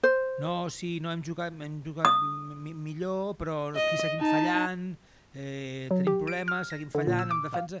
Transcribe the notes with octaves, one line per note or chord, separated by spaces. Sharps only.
C5
D#6
D#5
D#4 A5
F#3
G4
D7
F6
A#6
D3
A#2
E6
D6
F5